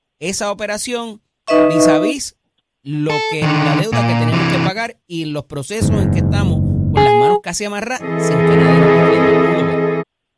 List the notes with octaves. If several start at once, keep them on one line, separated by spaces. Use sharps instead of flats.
D#4 B4 D#5 E5 C#6
A4
D3 D#3
A#2
C3 E3
F#1 E2 G#2
G#4
E3 C4 G#4 A4 D#5